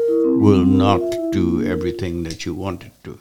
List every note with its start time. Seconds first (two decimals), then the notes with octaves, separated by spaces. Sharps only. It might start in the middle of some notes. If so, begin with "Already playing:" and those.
Already playing: A#4
0.08 E4
0.24 C4
0.40 G3
0.55 C4
0.71 A#4
0.86 F4
1.01 E5
1.18 E4
1.33 A#3
1.49 D4
1.64 A#4
1.79 F4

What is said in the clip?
will not do everything that you want it to.